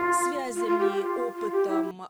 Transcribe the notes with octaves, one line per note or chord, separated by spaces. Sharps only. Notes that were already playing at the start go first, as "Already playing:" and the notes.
Already playing: F4
F4
F4
G4
G4
F4
F4
G4
E4